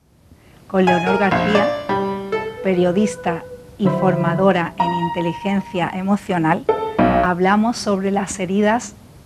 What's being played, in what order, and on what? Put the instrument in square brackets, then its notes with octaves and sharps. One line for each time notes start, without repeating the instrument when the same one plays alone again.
[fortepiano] G#5
A#4
A#1
D5
G3
A4
[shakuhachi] B4
[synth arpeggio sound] D3 E3 F#3 C5 E5 B5
[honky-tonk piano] A#5
A4
B1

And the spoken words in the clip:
Con Leonor García, periodista y formadora en inteligencia emocional, hablamos sobre las heridas